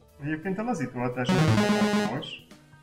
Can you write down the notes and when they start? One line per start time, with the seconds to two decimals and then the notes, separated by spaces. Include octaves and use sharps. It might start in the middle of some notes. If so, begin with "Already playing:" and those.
1.29 F#3
1.38 D#3
1.48 A2
1.57 G#3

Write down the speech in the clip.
egyébként a lazítóhatás az viszonylag gyors.